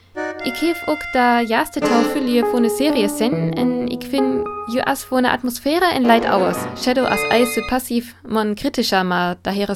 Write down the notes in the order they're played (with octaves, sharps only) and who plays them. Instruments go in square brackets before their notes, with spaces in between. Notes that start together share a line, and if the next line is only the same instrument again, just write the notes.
[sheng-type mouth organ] D#4 F#4 D5
F5
[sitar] G#3 D4 [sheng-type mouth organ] C4 A4
[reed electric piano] G#4
D4
E3
B3
G#4
D#6
[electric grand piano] A3 E4 F4 G#4 D5 F#5
A#3 B3 G4 C5 G#5 A5
F#3 A3 B3 C#4 F4
G2 B2 D#5 D#6
[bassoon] D3 [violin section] D#6 C7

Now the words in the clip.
Ich hef ook da jaste tau füllie von ne Serie sen, en ich fin ju as von ne Atmosphäre en Leid auers, Shadow as eise passiv, mon kritischer ma dahere